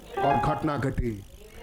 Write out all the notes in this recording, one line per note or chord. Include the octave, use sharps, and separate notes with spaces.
G4
F5
G#5